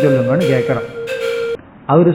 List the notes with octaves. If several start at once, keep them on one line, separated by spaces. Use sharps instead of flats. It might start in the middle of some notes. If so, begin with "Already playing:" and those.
Already playing: C5
A#4
C5
A#4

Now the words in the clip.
சொல்லுங்கன்னு கேட்கிறோம் அவரு